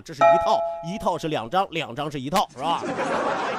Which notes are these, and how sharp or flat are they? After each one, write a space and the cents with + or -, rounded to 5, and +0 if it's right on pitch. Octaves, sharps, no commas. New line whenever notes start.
E5 +35 G#5 +20 E6 +0